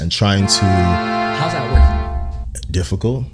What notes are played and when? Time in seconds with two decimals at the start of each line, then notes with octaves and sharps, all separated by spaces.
0.37 A2 A3 F4 G4